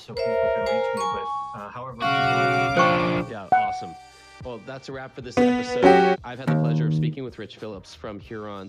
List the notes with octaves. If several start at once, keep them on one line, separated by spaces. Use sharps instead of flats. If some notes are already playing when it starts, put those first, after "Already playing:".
A#4 C5 C#5 E5
C5 G#5 A#5
G#5 C#6
B1 C#3 F#4 F5 D6
F3 D4 C5 G5 C#6
F#5
B3
F#3 C#4 F#4 G4
D#2